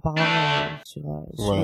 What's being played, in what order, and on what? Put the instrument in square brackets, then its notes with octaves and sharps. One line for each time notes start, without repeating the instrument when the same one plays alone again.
[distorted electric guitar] A3 D4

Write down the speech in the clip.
par an euh, sur, euh, sur Voilà.